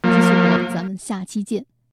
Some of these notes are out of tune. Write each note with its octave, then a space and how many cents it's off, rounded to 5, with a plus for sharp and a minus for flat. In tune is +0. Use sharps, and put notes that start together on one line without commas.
F3 +40 A#3 -10